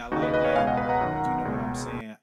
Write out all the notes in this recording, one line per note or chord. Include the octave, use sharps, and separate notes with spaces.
D#2 C#3 D#4 F#4
B4 D#5
B4 D#5
C#5 F5
C#2 B2 F5 G#5
D#5 F#5
B4 D#5
F#5 A#5
F#2 D#3
C#2 B2